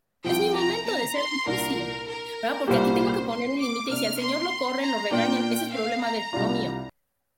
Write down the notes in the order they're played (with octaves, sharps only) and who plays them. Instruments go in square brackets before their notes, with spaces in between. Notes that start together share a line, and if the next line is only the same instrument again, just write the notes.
[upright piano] C2 C3 F3 [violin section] G5
[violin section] A#5
A#5
C6
[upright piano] C2 A#2 A#3 D4 [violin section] A#4
[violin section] A#4
[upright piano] C2 A#2 G3 A#3 G4 [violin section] C5
[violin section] C6
D6
[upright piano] C3 A#3 D4 [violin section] F6
[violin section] C6
A#5
[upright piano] A#2 A#3 D4 [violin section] G5
[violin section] F5
A#5
[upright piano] C2 C3 G3 D4 F4